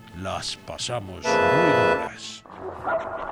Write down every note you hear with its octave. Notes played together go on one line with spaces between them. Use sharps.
F2 C#3 A#3 B4 E5 A5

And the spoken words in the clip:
las pasamos muy duras.